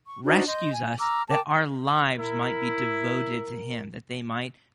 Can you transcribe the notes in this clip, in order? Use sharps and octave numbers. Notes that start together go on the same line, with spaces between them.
C#6
D4 D#4 F#4 C5
D#5 C6 G6
G#5
A#5 D6 E6 F6
A#4 G5 A5 D6
E4 A#4